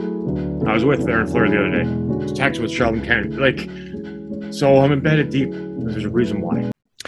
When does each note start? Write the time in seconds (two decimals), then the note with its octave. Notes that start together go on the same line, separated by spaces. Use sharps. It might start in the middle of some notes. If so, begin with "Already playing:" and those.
Already playing: F#3 A3 E4 G#4
0.25 D2 D3 F#3 B3
0.61 C#3 E3 B3 E4 A4
0.98 E2 D3 F#3 C#4
1.35 D3 F#3 C#4 E4 G#4
1.71 E2 B2 G#3
2.08 D3 G#3 C#4 F#4
2.45 E3 B3 E4 B4
2.82 C#2 C#3 E3 B3
3.18 D3 A3 E4 G#4
3.56 F#3 C#4 F#4
3.92 E3 G#3 C#4 G#4
4.29 E3 G#3 C#4 G#4 C#5
4.66 E2 D3 F#3
5.02 D3 F#3 A3 E4 B4
5.40 F#3 C#4 E4 G#4
5.76 E2 B2 A3 C#4
6.14 F#3 A3 E4 B4
6.51 B2 G#3 B3 D4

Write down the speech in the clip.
I was with Theoren Fleury the other day. I was texting with Sheldon Kennedy. Like, so I'm embedded deep because there's a reason why.